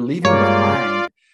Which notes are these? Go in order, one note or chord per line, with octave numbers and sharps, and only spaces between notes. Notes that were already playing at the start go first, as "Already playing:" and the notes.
G2 G#3 A#3 F4 C#5 D5